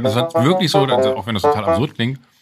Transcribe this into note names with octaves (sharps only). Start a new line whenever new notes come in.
C3
E3
E3
F#3
G3
B2
C3
D3
E3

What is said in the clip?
Und das hat wirklich so, also auch wenn das total absurd klingt,